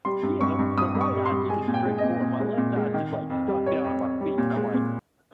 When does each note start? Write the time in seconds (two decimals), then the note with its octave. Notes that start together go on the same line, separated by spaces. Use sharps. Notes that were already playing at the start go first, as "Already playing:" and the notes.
0.05 G3 C6
0.23 G2
0.41 G2 C#6
0.59 G2
0.77 G2 D#6
0.95 G2
1.01 C#6
1.14 G3
1.26 C6
1.32 G3
1.50 G#3 G#5
1.68 A#2
1.74 G5
1.86 G#3
1.98 D#5
2.03 A#2
2.21 A#2
2.40 G#3
2.58 A#2
2.76 G#3
2.94 D#3
3.12 D#3
3.30 F2
3.48 G3
3.66 F2 C#5
3.85 F2
4.02 F2
4.21 G3
4.38 A#2
4.56 G#3
4.74 A#2